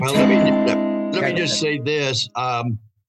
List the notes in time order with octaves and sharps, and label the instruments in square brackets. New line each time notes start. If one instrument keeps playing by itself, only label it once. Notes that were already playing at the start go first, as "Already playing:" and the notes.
[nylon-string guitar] G#3 C4 D4 E4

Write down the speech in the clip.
Well, let me let, let me just say this. Um,